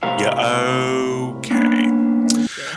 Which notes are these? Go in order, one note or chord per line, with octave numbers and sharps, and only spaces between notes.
A2 C3 G4 A#4 F5
A#3 B3 C#4 D4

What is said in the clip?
You're okay. thank you.